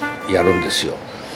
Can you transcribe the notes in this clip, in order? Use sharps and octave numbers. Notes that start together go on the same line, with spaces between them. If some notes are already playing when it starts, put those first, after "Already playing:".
D4
D6
F4
A6